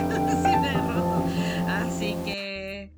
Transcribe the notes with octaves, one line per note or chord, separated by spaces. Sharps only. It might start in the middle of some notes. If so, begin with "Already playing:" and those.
Already playing: F1 D3 G5
D3
F1
G5
A1 A5
A1
F3
A1
F2
F2
F3
F3